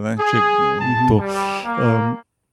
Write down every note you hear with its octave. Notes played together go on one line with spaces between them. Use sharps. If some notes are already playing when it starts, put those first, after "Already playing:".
G#4
A5
G3
A#3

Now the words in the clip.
Ne, če, uh, mm -hmm. to, um,